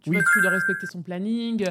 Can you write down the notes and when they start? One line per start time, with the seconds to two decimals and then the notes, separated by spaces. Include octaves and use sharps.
0.14 C7
0.20 G6
0.26 F6
0.33 G#6
0.39 G6